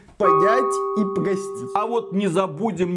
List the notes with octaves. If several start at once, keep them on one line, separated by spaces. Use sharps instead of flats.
G4 C#6 D#6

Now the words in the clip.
понять и простить. А вот не забудем,